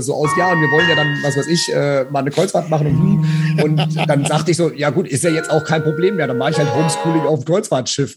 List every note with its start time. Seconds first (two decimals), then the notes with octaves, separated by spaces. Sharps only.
0.24 A#5 C#6
0.78 G#6 F7
2.89 D#3 F3
5.25 F4 G#4 F6 F#6
5.48 A#4
6.54 B3 B4 C#5 G#5
6.74 C#3 G#3 A#3 B5